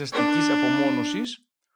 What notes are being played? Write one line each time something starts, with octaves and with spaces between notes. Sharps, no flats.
D4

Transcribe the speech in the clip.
αστικής απομόνωσης,